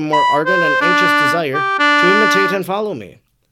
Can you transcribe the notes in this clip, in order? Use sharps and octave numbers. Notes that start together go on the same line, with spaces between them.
B5
C5
D4
G4
D4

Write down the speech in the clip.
more ardent and anxious desire to imitate and follow me.